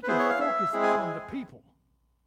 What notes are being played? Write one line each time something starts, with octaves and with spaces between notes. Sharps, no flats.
B4
B3 E4 G#4 C5
C#5
F5
E5
G#3 C4 E4 G#4
G#5